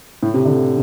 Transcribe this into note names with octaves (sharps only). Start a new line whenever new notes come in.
A2
C3
D3